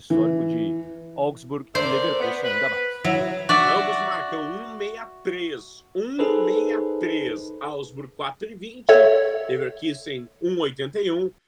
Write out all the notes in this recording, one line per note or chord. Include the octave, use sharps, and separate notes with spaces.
E3
A3 A#4 C5 D5
B3
B4
F#3 E4
F#4 D5 E5
D#4 G#4 A4 B4 C5
A4 C#5 E5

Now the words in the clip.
histórico de Augsburg e Leverkusen ainda mais. Ambos marcam 1,63. 1,63. Augsburg 4,20. Leverkusen 1,81.